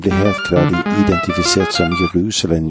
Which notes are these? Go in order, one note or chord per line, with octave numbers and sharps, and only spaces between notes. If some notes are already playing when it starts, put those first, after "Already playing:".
G3
D5
F6
D3
F4
G#3
E5
D5
F4
G#4
F5
D6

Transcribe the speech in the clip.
ble her klart identifisert som Jerusalem